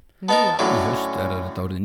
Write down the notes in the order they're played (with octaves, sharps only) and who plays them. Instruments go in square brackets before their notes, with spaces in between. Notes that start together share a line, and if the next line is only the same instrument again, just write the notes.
[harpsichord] B3 D#4 A#4 [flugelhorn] A5
[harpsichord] A2 D3 F#3 [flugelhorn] C#4